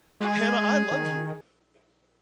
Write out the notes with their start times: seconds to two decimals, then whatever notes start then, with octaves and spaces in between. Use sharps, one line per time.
0.20 G#3 G#4
0.91 D#3